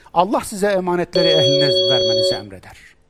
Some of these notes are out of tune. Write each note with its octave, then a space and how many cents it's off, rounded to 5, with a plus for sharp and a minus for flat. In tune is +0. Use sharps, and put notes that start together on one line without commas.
F#4 +15 C#5 +0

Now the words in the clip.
Allah size emanetleri ehline vermenizi emreder.